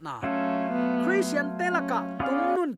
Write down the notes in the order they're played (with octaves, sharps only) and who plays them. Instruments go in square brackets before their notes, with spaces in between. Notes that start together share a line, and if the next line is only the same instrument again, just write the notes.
[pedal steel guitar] F#3 A3 F4 A4 [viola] C#4
[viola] B3
C#4
[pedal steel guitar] B3 F4 G#4 D5 F5 [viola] C#4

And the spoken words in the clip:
na. Christian telaka tungnun